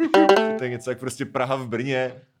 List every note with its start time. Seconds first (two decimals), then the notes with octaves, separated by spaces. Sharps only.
0.14 G3
0.29 G3
0.36 A3